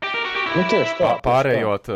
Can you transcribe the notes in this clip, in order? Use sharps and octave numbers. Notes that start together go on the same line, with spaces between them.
G4
A#4
F#4
G4
E4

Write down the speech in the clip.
Tā, nu, tieši tā. Pārējot tā.